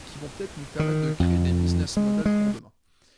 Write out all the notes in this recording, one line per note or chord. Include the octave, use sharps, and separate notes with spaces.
D#3
F2
G#3
G#3